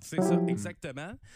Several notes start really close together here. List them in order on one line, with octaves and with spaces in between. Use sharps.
F#3 E4 G4 F3